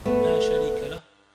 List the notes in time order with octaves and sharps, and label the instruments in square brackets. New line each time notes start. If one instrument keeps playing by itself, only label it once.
[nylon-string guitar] A3 B3 [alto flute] B4